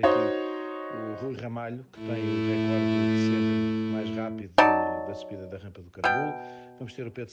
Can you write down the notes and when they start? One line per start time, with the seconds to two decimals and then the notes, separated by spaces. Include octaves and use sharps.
0.03 D#4 F#4 C5 C#5 D#5
1.99 A2 A3 E4
4.58 F#3 D#4 D5 A5
6.04 B2 G5